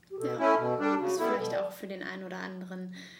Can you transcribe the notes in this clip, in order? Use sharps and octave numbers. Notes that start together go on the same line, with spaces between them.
G4
B2 A4
A3 C#4 E4
A4
B2
G3 D4 A4
G4
C#3 F#4
G3 B3 E4 A4
B4
B2 A4
D5